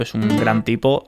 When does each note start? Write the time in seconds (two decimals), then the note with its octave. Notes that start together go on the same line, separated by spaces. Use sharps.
0.22 G#3
0.30 D4
0.37 E3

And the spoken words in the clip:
es un gran tipo,